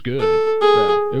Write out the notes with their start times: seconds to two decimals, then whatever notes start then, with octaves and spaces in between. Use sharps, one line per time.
0.19 A4
0.61 G#4